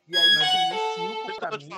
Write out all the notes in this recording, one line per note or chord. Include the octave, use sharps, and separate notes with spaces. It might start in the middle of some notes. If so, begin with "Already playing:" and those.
G#6
F#5
A4